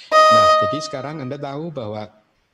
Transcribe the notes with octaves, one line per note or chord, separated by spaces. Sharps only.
D#5